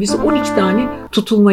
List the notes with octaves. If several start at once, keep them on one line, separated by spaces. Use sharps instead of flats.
A2 D4
C4
D4
A3 C4 E4